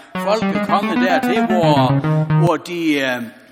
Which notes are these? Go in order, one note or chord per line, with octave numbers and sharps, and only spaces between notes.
F#3
G3
G#3
G#3
A3
B3
C4
B3
A#3
A3
D#3
C3
C#3
D#3
D#3